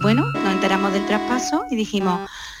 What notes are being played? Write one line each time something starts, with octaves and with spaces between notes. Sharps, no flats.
C#3 E6 F6
G#3 D4 E4 F#4
F#5
G3 G5